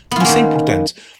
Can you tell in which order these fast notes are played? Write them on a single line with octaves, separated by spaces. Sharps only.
B3 F4 C#4 A#3 D#3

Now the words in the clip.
Isso é importante.